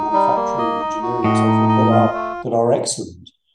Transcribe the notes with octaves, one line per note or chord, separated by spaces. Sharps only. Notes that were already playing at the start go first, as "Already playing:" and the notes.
Already playing: D#4
G3
A#3
D#5
D#4
F#4
A2 D#5
D#4
D#5
F4
A3